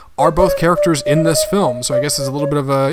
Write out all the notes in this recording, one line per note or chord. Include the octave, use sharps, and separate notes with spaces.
C5
D5
C#5
D5
D5
D#5
D5
D#5
D#5
D5
C#5
C#5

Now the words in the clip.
are both characters in this film, so I guess there's a little bit of a